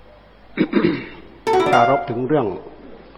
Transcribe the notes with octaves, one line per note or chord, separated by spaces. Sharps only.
A4
F#4
E4
D4
F5